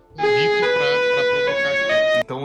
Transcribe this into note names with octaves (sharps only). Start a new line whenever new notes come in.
G#4
B4
C#5
D#5